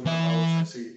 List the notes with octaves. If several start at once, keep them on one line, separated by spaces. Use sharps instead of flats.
E3 E5